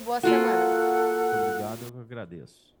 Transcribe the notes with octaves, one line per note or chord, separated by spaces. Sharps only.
A#3 F4 F#4 A4 F#5